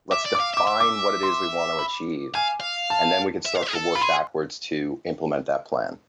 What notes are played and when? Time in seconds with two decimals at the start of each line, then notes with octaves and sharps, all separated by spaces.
0.11 E5 D6
0.25 D5
0.35 F5 D6
0.54 E5 D6
0.67 E5
0.80 D6
1.23 C6
1.79 B5
2.34 F5 G#5
2.60 F5
2.90 A5
3.46 E5
3.55 F5
3.63 E5
3.69 G#4
3.73 A4
3.95 F4 B5
4.01 G#4 C6